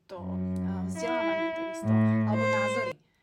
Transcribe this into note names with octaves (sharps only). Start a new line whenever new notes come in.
F#2
E4
A2
C5